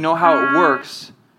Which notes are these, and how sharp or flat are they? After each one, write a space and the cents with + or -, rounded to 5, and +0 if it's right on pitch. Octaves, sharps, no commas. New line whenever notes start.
C#4 +0